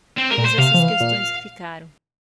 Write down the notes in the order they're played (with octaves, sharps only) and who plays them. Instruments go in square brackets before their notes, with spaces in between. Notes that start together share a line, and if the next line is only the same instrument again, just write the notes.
[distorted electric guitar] C4
A#4
[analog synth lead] A#2
[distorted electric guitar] C5
[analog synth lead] C3 [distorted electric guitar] F5
[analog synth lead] F3
E3
A#2